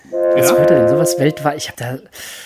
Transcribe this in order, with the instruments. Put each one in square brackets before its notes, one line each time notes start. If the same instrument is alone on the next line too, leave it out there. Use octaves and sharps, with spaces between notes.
[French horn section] F4 C5 D#5